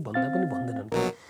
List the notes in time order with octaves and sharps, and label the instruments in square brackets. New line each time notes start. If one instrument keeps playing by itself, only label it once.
[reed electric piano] C4 F5 A6
[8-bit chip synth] A#1 B2 F#3 [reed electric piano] A#4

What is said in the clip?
भन्दा पनि भन्दैनन् कि